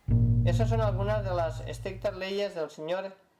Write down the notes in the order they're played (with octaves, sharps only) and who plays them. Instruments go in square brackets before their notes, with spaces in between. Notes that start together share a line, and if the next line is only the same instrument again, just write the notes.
[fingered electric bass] G#1 A#2